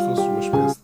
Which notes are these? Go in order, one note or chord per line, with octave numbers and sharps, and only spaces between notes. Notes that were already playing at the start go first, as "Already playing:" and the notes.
Already playing: G3 F4 F5
G3 G4 G5
C#3 G#4 G#5